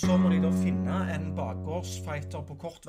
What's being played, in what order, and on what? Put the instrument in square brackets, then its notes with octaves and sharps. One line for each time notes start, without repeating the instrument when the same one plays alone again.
[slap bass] F#2 F#3